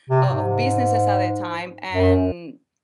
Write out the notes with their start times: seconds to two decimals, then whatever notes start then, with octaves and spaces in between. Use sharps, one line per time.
0.10 C3
0.29 G#2
1.92 F#2